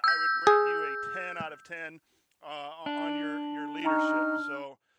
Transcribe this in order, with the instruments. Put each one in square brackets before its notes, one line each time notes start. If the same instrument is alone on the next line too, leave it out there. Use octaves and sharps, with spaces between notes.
[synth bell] E6 G6
[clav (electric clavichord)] G#4
[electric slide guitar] D4
[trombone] D#4 [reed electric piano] G5 A#5 C#6 [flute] F6